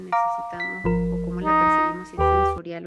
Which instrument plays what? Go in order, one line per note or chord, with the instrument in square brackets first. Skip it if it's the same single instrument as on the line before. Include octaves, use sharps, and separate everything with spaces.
[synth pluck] F5 A#5 D6
B6
G#1 F3 A#4
[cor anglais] D#4
[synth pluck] D#2 B4 [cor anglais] G4